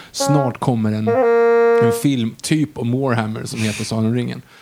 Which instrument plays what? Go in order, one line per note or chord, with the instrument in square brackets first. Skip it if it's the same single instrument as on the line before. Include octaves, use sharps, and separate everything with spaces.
[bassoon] C#4
A#3
C4
A#3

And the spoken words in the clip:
Snart kommer en, en film typ om Warhammer som heter Sagan om ringen.